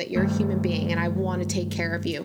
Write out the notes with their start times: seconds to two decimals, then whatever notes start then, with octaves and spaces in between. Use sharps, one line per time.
0.16 G2 D#3 G3 A3